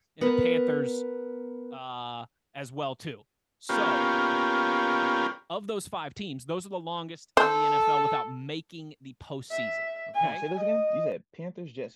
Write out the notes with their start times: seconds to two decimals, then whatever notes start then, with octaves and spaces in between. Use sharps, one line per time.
0.21 B3 A#4 B4
3.69 A#3 B3 C#4 F4 G4
7.37 A4 C5
9.51 E5
10.15 G#5
10.60 D#5